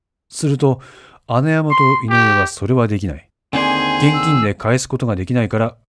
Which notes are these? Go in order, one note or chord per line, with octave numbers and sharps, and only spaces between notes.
C6
G4
D#2 D3 D#3 C4 G#4 C5 D5 G#5
E6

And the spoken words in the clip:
すると、姉山と井上はそれはできない。現金で返すことができないから、